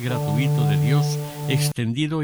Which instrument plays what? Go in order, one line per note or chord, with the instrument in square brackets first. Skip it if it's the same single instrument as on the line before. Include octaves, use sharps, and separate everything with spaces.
[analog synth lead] D3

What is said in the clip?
gratuito de Dios extendido